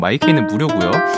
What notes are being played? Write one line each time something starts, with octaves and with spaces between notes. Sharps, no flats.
D#4
E4
F4
G4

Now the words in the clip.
마이케이는 무료고요.